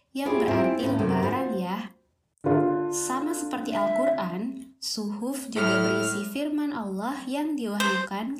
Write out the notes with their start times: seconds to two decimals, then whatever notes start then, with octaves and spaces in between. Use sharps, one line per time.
0.25 E4 F4 G4 G#4 C#5 D5
0.48 C4 E4 F4 G4 E5 G#5
0.80 D#2 A2 C3 C#4
0.99 F#2 C3 D#3 A3 A#3
1.22 F4 F#4 C5
2.44 D3 F4
3.72 E5
5.56 A2 F6
7.80 C5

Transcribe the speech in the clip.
yang berarti lembaran ya. Sama seperti Al-Quran, suhuf juga berisi firman Allah yang diwahyukan